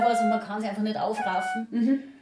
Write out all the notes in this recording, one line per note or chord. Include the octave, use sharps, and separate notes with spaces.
F5
G#5
F#5